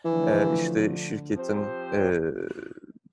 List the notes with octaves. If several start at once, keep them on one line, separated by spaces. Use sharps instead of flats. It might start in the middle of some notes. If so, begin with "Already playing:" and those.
D2 D3 E3 F3 A3 D4
F3 C4 G4 C5